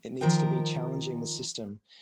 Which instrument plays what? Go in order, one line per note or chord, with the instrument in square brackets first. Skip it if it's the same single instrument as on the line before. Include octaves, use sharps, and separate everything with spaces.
[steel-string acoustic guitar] D#3 F3 A#4 G5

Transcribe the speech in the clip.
it needs to be challenging the system,